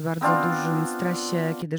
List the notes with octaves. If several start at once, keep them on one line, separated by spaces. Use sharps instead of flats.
B3 C4 D4 F4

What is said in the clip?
w bardzo dużym stresie, kiedy